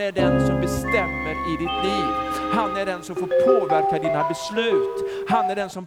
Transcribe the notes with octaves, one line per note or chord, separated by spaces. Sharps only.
C#2 C4 G#4 D5 B5 F7
C#6 A6 C7
D#4 G#4 C5 G5 D#6 E7 G7
F#4
C5
G4
G5
E5
B5
A#4
G4
F#5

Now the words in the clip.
är den som bestämmer i ditt liv. Han är den som får påverka dina beslut. Han är den som